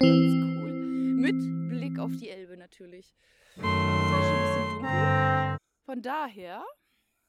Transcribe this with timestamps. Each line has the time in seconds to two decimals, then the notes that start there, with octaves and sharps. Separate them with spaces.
0.01 E3 C4
3.60 F#2 D#3 A3 C6
4.12 C#5
4.84 G2 D3 C4 A#5